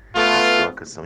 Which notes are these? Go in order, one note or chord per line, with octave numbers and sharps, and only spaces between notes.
A3 B3 F4